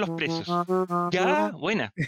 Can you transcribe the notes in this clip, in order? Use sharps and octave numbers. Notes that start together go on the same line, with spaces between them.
E3
E3
F3
F#3
F3
F#3
G#3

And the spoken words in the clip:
los precios. Ya, buena.